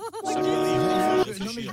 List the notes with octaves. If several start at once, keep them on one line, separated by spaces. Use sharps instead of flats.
A#2 D#4 F#4